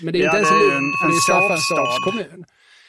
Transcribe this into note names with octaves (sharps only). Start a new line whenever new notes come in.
E7
C#6
D#7
F#7